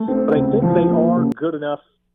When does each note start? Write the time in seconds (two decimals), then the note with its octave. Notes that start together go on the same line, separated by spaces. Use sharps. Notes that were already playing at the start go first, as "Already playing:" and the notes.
Already playing: A3
0.08 C4
0.35 C#2
0.62 F3
0.89 A#3
1.16 C#3